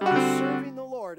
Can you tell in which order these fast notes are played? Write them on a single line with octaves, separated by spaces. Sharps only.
G3 F#4 D3 C4